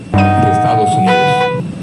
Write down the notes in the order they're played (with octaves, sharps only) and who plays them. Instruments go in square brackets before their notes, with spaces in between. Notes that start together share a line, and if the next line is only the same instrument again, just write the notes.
[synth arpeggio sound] G2 G3 D#7 [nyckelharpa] D#4 [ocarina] F#5
[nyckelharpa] B4